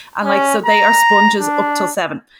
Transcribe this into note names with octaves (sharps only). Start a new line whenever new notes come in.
C#4
A#5
D4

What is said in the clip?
And like, so they are sponges up till seven.